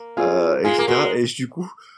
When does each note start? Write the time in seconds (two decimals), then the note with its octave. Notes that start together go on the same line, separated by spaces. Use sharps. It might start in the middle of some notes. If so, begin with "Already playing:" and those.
Already playing: A#3
0.17 F4 G#4
0.64 G#3 F4 G#4
0.78 A#3
0.87 G#3 F#4 A#4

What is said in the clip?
etc et du coup